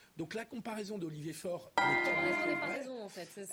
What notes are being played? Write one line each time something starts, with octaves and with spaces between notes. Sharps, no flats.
G3 D#4 F4 G5 B5 F6 C7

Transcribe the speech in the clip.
Donc la comparaison d'Olivier Faure n'est qu'à comparaison n'est pas raison, en fait.